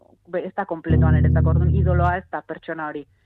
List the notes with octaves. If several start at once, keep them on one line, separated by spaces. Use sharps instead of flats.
E2 B2 D#3